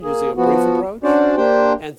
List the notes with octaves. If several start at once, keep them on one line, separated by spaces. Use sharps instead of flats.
A#3 G#4
F3 B3 F#4
C#4 D4 F#4 C5 D5
A#3 D4 G4 C5 G5